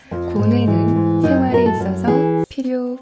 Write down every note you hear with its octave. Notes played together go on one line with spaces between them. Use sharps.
F2
G#2
E3
G#2
F#2 D#4
F#2 A#4
A4
F#2
E3 G#4